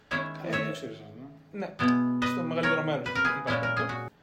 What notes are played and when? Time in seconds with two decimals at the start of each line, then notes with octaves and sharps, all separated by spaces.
0.11 D#3 G#3 C#4 E4 C#5 E5
0.53 C#5 E5
1.79 B2 G#3 B3 E4
2.22 B4 D#5
2.63 A#4 C#5
3.06 B4
3.15 A#4
3.25 G#4 B4
3.47 A#2 G#3 C#4 E4
3.63 A#4
3.77 G#4
3.89 F#4